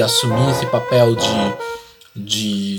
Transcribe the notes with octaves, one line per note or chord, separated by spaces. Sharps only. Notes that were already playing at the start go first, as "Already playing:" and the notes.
A#4
B4
F2 C#3 F3 C5
A#4
B4
C5
B4
C5
B4
F2 C#3 F3 B4
B4
A#4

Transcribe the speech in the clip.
assumir esse papel de de,